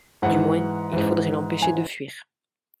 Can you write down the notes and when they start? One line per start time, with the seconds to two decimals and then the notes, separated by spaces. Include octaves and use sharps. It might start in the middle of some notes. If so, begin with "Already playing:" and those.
0.22 G#2 E3 F#5
0.93 G#2 E3
1.62 E3 G#5